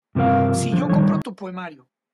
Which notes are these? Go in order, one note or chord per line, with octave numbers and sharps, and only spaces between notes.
G2 C3 F3 A#4 F5
D3 F3
D#3 G3 D#4 C#5